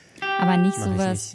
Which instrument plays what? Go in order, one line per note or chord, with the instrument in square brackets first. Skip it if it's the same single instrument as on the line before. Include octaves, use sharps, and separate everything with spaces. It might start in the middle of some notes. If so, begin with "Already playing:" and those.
[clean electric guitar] G4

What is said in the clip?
aber nicht sowas nicht.